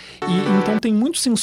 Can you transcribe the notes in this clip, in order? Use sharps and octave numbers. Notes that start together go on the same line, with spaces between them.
D3 F#4 A4
D3
G4 B4
F#3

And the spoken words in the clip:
E então tem muitos